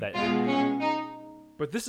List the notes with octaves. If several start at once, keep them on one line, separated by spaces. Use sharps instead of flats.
B2 G#3 F4
C#4
D#4